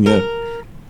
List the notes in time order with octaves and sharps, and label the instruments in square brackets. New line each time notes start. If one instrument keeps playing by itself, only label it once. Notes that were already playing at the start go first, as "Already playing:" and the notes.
[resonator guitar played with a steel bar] A#4